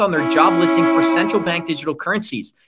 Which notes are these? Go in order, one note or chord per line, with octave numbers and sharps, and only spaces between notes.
C#4 E4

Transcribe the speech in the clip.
on their job listings for central bank digital currencies.